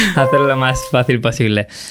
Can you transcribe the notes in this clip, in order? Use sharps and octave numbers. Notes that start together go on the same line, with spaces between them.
C5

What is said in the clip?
hacerlo lo más fácil posible.